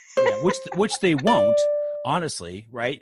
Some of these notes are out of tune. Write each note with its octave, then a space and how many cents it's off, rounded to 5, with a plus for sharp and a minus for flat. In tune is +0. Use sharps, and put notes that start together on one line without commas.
C5 +15
D5 +5